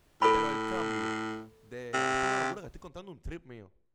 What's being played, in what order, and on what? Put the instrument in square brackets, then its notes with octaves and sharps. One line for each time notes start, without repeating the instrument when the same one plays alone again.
[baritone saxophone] A2 [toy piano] A4 B5
[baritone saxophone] C3